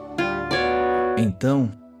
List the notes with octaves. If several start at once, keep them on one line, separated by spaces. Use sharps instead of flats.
G3 F4
B3 F#4 C#5 D5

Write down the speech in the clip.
Então,